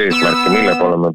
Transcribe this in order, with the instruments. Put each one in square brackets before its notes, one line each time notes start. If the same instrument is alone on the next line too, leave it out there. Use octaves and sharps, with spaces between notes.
[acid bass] B3 [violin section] E6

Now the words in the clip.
eesmärki, mille poole me